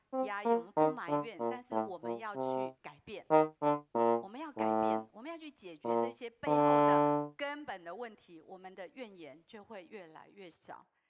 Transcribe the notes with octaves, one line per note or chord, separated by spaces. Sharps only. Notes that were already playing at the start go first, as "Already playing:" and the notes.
C4
A#3
D#3
D3
A#2
A2
A#2
C3
D#3
D3
A#2
A2
A#2
D3